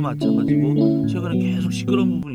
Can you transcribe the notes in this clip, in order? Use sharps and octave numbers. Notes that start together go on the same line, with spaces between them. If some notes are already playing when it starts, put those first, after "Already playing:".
Already playing: D3
A3 C#4 E4
D3
A3 C#4 E4
A2
F#3 B3
A2
F#3 B3